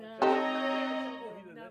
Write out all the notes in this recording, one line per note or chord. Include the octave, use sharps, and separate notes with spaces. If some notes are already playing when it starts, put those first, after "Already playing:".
C4 D#4 G4 A4 C#5 D#5 A#5